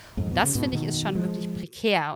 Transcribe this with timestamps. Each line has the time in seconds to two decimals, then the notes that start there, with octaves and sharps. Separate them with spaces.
0.17 F2 G#2
0.31 B2
0.43 C#3
0.55 G#2 B2
0.73 B2 D#3
1.05 F#3
1.15 F3 G#3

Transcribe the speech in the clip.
Und das finde ich ist schon wirklich prekär.